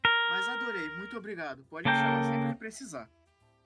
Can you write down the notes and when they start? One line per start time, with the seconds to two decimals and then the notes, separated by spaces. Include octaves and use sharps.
0.05 A#4
1.85 C#3 A#3 A4 A#4 G5